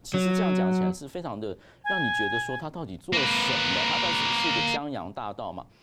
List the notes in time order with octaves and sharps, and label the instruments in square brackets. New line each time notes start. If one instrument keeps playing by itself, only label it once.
[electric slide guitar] F#3
[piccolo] G#5
[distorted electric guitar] A#3 B4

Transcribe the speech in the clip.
其实这样讲起来是非常的让你觉得说他到底做了什么？他倒是是一个江洋大盗嘛。